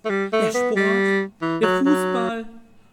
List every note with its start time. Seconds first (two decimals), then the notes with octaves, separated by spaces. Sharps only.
0.05 A3
0.10 G3
0.33 A3
0.54 B3
0.76 G3
1.42 E3
1.63 F#3
1.86 F#3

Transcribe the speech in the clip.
der Sport, der Fußball?